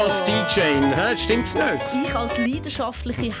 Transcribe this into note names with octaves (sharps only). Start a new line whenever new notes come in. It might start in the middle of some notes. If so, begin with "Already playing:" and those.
Already playing: D5 A5
D4 G#5
A3
D3
E4 G#5
E4
F#3
A3 G#5
C#4
C#4
F#4 D5